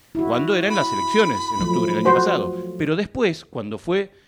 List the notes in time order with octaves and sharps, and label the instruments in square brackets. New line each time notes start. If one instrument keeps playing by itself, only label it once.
[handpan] E4 F#4
[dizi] B5
[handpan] F3 F#3 A3
[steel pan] F#4 C5